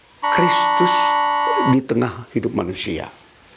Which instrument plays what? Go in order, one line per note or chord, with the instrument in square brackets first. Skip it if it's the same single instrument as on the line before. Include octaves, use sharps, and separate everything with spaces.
[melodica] D4 A#5 B5 C#6